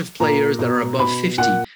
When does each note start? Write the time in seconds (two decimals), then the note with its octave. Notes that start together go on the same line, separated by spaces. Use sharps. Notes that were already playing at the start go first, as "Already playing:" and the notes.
0.20 A#2 A#5
0.59 B2
0.99 B2 B5
1.38 A#2 F#5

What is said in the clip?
of players that are above 50